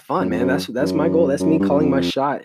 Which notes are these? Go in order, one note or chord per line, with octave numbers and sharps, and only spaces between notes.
F#2
F2
F#2
F#2
F#2
G2
F#2
F2